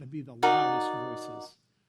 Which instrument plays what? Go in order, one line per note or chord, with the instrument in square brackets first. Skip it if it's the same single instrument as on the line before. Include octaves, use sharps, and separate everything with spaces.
[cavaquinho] D#4 F#4 A#4 D5